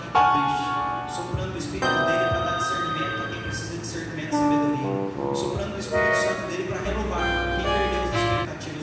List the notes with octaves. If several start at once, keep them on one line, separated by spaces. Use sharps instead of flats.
F#5 G#5 A5 C#6 F6
B2 C4 A#4 E5 F#5 D#6 G6
D4
G2
C#2
F#4 A#4 D#5 E5
B1 G#3
C4 C#4 F4 G5
A#2 G#3 D5 G#5
A2 E4 F4 D5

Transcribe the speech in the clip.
quem está triste, soprando do Espírito dele para dar discernimento a quem precisa de discernimento e sabedoria, soprando do Espírito Santo dele para renovar quem perdeu as expectativas